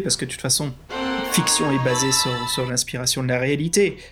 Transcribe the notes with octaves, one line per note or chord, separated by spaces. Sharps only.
A#3 C4 A4 C5 F#5
D#4 C#5
A5 B5 E6 A6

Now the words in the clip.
Parce que de toute façon, fiction est basée sur, sur l'inspiration de la réalité.